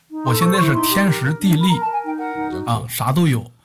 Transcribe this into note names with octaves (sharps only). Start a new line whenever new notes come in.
D#4
A4 C6
C5 C#6
C6
E4 C#6
D#4 C6
G4
A#4
A#4
D4
A#4
B5
A#4 A#5
A5
A#4
G#5
D#4 G5
A#4 F#5
D#4
F#4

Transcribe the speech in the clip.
我现在是天时地利啊，啥都有，